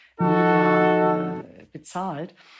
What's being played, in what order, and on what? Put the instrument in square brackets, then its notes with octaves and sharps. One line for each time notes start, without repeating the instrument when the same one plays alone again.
[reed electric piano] F3 [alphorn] D#4 [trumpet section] F#4 A4